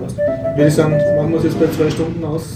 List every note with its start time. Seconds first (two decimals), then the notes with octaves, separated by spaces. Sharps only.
0.18 D5
0.27 C3 C4 E5
0.43 D3 D4 E5
0.58 C3 C4 D5
0.74 A2 A3
0.90 G2 G3 D5
1.06 G2 G3
1.22 A2 A3
1.38 A2 A3
1.54 G2 G3